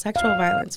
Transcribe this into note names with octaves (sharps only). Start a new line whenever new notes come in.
F5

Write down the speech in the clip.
sexual violence,